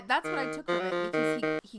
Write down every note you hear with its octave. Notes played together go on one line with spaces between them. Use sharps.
D#3
F3
F#3
F3
D#3
D#3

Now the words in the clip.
that's what I took from it because he he